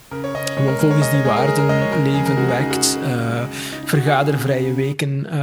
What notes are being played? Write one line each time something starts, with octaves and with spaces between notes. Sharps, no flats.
C#3 A#4
C#5
C#3 D#5
C#5
G#3 C#5
A#4
G#3 A#4
C#5
G#3 D#5
C#5
G#3 G#4
A#4
G#3 G#4
A#4
G#3 D#5
C#5
C#3 A#4
C#3 G#4
A#4
G#3 F#4
G#4
C#3 D#4
F#4
C#3
C#3
G#3
C#3
C#3 D#4
D#4
C#3 F#4
G#4
C#3
C#3
C#3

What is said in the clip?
wel volgens die waarden leven werkt. eh, vergadervrije weken